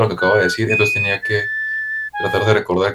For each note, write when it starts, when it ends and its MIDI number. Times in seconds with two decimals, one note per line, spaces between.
0.20 0.54 90
0.70 1.16 99
1.23 2.08 93
2.13 2.54 80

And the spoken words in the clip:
lo que acabo de decir, entonces tenía que tratar de recordar